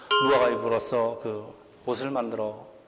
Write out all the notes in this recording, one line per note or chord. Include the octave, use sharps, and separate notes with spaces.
G#4 C6 F6 D7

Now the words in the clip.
무화과 잎으로서 그 옷을 만들어